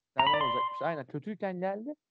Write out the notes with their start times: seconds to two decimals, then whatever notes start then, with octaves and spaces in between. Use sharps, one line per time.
0.19 A#5
0.27 B5
0.34 D5
0.41 C6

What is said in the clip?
Derman olacakmış. Aynen kötüyken geldi.